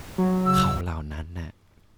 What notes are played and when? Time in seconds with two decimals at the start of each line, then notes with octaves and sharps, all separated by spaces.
0.18 F#3
0.45 C#3 E6